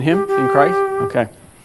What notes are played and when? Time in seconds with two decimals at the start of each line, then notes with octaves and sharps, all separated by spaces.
0.10 G4
0.28 G4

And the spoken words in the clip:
Him? In Christ? Okay.